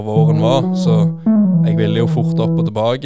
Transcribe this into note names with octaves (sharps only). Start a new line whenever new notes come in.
D#3
E3
F#3
E3
A3
G#3
F#3
E3
E3
D#3
E3
E3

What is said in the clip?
våren var. Så jeg ville jo fort opp og tilbake